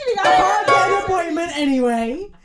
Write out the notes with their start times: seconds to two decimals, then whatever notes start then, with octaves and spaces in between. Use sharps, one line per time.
0.24 D5 F#5
0.68 C#5 F5